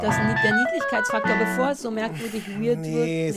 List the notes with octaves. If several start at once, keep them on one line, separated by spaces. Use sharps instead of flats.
C#2 B2 B3 E4 A5
A5
F#5
E5
C#5
B4
C#5
F#3 B3 E4 A4